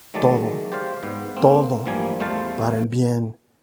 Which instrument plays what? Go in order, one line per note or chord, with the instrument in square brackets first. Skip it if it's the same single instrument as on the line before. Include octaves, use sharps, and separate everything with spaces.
[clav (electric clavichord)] D#3 F#3 G#3 A3 D5 A5
G4 C5 D5 F5
G#2 B3
A#3 C4
A1 G2 F3 G3 A#3 G#5
E2 G3 A3 C5 F5 A5